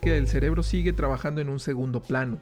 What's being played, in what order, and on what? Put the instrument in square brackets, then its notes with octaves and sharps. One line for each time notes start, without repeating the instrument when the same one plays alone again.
[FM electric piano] G#1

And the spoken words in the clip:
que el cerebro sigue trabajando en un segundo plano.